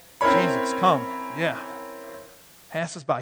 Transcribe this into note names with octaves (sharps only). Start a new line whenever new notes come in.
C4 C#4 E4 A#4 C#5 B5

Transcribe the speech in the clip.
Jesus, come. Yeah. Pass us by.